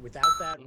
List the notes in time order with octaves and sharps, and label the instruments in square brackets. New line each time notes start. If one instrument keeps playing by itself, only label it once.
[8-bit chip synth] E6